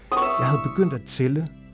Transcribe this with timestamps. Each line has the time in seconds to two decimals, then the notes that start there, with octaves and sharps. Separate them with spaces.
0.12 D#6
0.17 C#6
0.22 E5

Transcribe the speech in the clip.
Jeg havde begyndt at tælle,